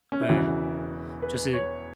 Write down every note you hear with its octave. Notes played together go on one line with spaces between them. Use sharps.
C#4
E4
E1 E2 C#3 E3 F#4
B4
C#5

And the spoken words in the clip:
哎，就是